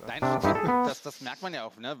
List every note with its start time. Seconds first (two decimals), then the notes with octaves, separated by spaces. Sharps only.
0.22 C3 D4
0.44 G2 D#4 E4
0.55 G#4 A4
0.68 B3